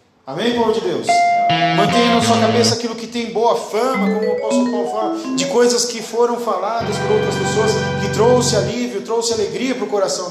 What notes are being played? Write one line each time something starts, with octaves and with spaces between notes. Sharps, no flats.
F5
E3
F2 C5
A2
G3
A4
B4
C#5
B3
A#4
F#5
E4
C4
C#5
C#2 F#2 G4 B4 G5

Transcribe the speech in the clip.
Amém, povo de Deus? Mantenha na sua cabeça aquilo que tem boa fama, como o apóstolo Paulo fala, de coisas que foram faladas por outras pessoas, que trouxe alívio, trouxe alegria para o coração